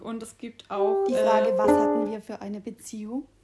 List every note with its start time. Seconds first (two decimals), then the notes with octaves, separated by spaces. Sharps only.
0.77 G4
1.11 C5
1.64 D4 G#4